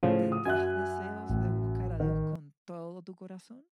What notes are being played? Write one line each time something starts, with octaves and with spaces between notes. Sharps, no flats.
A2 C#3 F3
D#6
F#2 E5 G#5 F#6
A1
D#3